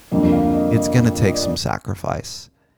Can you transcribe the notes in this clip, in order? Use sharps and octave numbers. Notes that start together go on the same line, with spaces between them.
F2 D3 G3 A#3 D4 D#5
F5
D#5
D#5
D#5
D5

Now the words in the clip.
mm-hmm. it's going to take some sacrifice.